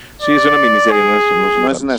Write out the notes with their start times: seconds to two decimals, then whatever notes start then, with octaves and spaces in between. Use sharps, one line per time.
0.22 D5
0.91 G#4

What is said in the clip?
Sí, es una miniserie, no es, no es, una,